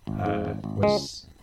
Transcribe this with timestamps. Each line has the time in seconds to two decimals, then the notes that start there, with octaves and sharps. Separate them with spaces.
0.07 G#1
0.26 G#2
0.45 G#1
0.64 G#1
0.82 C#2 G#3